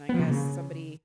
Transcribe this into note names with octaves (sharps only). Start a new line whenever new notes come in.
B3
F3
C3
A#3
C#3